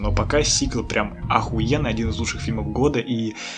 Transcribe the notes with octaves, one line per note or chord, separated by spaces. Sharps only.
F#1
A#2
G#2
B3
F3
A2
C#2
A#2
E4
E2
C#3
D2